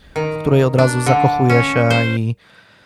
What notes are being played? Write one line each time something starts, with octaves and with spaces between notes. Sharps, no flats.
D#3
D4
D3
C#4
C5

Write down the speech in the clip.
w której od razu zakochuje się i